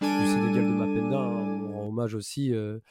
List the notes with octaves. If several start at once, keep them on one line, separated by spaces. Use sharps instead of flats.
G3 D4 A4 G#5 D6 D#7